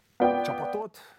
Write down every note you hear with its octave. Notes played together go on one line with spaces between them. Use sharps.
B3 F4 D5 G5